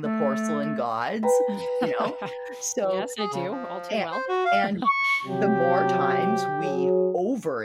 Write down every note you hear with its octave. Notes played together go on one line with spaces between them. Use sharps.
A3
B4 G5 A#5
G#4
C#3
F3
C5
F#4
F5
C#6
C3 F#3 G4
F#3 G#4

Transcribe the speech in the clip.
the porcelain gods, you know. So Yes, I do, all too and, well. and the more times we over